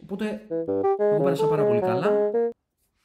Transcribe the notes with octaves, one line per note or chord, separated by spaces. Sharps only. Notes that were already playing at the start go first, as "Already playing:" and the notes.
E3
G2
G4
G#3
C#3
A4
G#3
F#3
G#3
A#3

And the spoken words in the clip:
Οπότε, εγώ πέρασα πάρα πολύ καλά